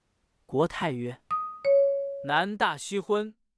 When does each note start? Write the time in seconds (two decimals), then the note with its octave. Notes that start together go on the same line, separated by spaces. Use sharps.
1.31 D#6
1.65 C#5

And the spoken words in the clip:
国泰曰：“男大须婚，